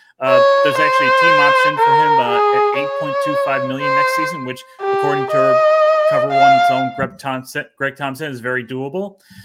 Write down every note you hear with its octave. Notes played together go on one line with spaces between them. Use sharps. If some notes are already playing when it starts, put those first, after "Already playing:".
C#5
C5
A#4
G#4
C#5
C5
G4
D#5
F5